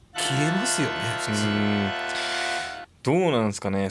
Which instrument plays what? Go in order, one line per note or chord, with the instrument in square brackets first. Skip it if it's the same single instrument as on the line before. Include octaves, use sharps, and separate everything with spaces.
[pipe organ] D#2 F4 E5 F#5 A5 F#6